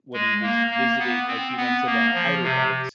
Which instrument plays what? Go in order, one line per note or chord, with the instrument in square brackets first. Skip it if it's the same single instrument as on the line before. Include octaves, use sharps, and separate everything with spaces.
[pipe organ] G#3
A#3
A#3
B3
C4
B3
A#3
F3
C3